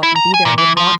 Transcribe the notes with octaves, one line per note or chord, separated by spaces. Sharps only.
E4
A#5
G#5
A#2
E3
F3